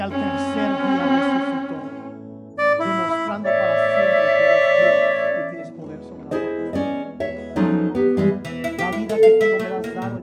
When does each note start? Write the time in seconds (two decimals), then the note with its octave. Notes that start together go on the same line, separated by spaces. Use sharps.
0.10 C4 C#4
2.58 D5
2.79 E4
3.10 E4
3.45 C#5 D5 E5
6.31 E4 G#4 C5 D#5
6.73 C#4 D5 D#5
7.20 C#5 E5
7.56 F3 F#3 A3 C#4 D#4 F4
7.95 B3 G4
8.17 E3 G3 G#3
8.45 E3
8.64 E4
8.79 G4
8.93 E4
9.09 A4
9.23 F5
9.41 E4
9.59 A3
9.84 A#3
10.02 A#2